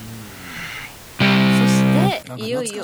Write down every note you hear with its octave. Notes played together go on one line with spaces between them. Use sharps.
C3 G3